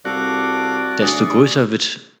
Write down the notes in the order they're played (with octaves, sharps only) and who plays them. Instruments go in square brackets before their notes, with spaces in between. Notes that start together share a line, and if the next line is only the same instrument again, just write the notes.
[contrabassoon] C2 [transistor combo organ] F#4 [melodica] A4 F5 D6 [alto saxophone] D5
[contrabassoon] D2 [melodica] C#4 G#4 C#6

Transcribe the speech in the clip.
desto größer wird